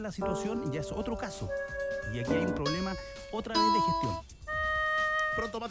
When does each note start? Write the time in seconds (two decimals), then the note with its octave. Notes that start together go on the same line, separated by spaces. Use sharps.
0.21 G3 A3
1.47 C#5
2.27 F#1 D4 B4
2.66 C#5
3.55 E4
4.49 D#5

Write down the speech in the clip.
la situación ya es otro caso. Y aquí hay un problema otra vez de gestión. Pronto más